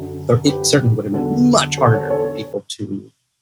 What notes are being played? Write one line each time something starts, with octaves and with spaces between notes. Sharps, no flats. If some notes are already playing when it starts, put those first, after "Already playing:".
Already playing: F#2 D3 F#3
G4 B4
E2 D3 F#3
F#4 A4
A4 C#5
A4 C#5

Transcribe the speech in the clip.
or it certainly would have been much harder for people to